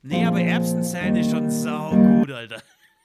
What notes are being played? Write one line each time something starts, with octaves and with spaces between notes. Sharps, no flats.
A#2 F3 G#3 C4 F4
D#3 G3 A#3 D#4
D#3 G3 A#3 D#4